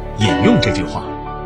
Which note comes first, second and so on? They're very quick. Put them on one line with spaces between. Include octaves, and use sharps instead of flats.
F#4 B4 D4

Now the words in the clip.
引用这句话